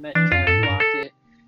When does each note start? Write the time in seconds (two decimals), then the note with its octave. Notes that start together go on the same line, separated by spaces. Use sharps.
0.15 E3 D4
0.32 F2 F4
0.47 F2 A4
0.54 G2
0.58 A2
0.63 A#4
0.69 G2
0.80 A4